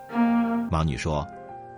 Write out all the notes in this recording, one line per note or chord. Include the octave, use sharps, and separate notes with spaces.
A#3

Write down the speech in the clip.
盲女说。